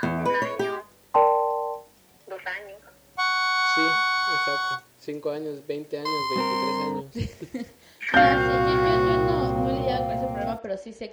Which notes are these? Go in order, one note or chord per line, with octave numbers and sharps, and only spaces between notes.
E2
B4
C#5
G4
A#4 D5 G5 A5 C6
F#5 C#6
C6
G2 C4 A#4
C2 A#2 A#3 C4 F#4 F5 G6